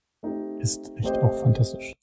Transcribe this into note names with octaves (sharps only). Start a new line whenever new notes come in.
A3 C4 D#4 G4
A3 C4 G4 C5 D#5